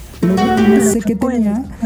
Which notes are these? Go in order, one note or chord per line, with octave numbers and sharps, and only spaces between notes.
A3
F#4
G4